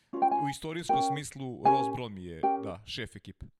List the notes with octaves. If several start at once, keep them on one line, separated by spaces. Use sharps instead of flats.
C#4 F4 A#4
G5
G#5
C#4 F4 A#4 G5
C#4 G4 A#4 G#5
C#4 G4 A#4 G5